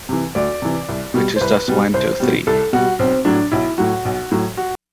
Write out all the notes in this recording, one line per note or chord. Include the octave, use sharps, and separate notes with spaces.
C3 E3
D2 D5
C3 E3
C2
B2 G3
C5
C2 B4
B2 G3
C2 C5
B2 G3
C2 A4
B2 G3 F#4
B1 C4
A2 F#3 D4
B1 E4
A2 F#3 F#4
B1
A2 F#3
F#4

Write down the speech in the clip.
which is just one, two, three.